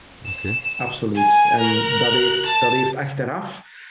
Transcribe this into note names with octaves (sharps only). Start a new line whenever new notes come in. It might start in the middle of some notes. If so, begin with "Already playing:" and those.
E7
G#5
A#4 F#6
A5